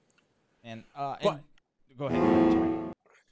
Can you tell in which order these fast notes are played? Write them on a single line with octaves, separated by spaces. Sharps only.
E2 F3 F#3 A2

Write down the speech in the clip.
And uh, and go ahead, go ahead. Sorry.